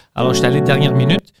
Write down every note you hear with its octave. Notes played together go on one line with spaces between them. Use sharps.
B2 F#3 A3 C#4 F#4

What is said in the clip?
Alors, je suis allé dernière minute.